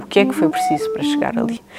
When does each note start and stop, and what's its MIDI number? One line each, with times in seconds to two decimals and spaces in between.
0.17 0.31 60
0.36 0.51 63
0.53 0.75 78
0.79 0.99 69
1.00 1.20 62
1.31 1.52 58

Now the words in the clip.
que é que foi preciso para chegar ali.